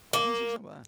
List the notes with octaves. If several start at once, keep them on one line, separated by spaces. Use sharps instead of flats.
A#3